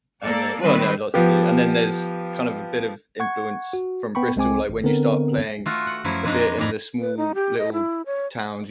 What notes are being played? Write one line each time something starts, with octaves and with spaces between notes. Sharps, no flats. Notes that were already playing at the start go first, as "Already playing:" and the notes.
A#3 A4 D5
D#3 G3 C4 B4
F3 B3 G4
F#5 C#6 G#6
F#4
B3 G5 B5 C#6
C2 G#3 C4 G#5 D6
G#1
D3 B3 C4 A#4
A3 F4 F#4
F#5
F#2 F3 F#3 A3 E4
F2 G#3 D4 D#4 A#5 B5
G#5
G#2 D#4 D5 G#5 A#5 B5
B4
D#4
G4
D#5
E4
C#5